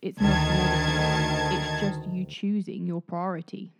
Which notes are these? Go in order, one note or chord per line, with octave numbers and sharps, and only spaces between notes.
D2 D#3 A5 G#6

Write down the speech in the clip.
It's not a negative, it's just you choosing your priority.